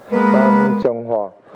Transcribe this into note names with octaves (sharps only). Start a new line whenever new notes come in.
G#3 A#3 B3 B4